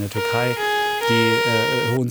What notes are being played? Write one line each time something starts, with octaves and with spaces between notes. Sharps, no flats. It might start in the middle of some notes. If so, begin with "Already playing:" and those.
A#4
G#4
A#4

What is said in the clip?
der Türkei die äh, hohen